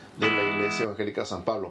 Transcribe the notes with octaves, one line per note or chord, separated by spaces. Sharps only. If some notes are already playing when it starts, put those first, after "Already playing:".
E3 G#3 B3 E4